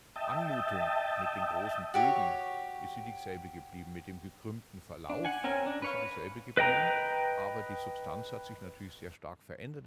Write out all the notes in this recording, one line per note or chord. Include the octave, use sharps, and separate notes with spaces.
D#5 E5 G5 A5
F#4 G4 C#5
D4
F#5 G#5
C4 C#4 A#4 G#5
D4
B4 C#5 F5
B4 D#5 G5 A#5